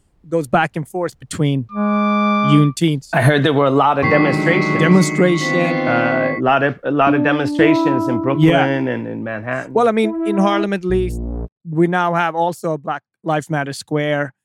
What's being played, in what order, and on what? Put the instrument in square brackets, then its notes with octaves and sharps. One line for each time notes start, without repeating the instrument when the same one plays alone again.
[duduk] G#3 [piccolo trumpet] D6
[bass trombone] A#1 [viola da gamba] D3 F#3 G#3 [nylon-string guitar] D#3 [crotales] C#6 B6 C7
[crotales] C#7
[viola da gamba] B3 D#4 F4 [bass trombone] C4 [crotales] B6
[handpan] D4
E4
[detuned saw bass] E4
A#1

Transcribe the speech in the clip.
It goes back and forth between you and teens. I heard there were a lot of demonstrations. Demonstration. uh, a lot of a lot of demonstrations in Brooklyn and in Manhattan. Well, I mean, in Harlem at least, we now have also a Black Lives Matter Square.